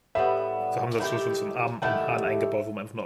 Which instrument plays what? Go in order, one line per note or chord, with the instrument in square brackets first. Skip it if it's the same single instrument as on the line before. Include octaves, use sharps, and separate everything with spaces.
[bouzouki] A2 G3 B3 [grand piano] E5
[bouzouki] D#3 A3 E4 G4
[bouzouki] D#3 A3 E4 G4 [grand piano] F#5
[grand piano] E5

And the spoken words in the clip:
so haben sie das schon so einen Arm im Hahn eingebaut, wo man einfach nur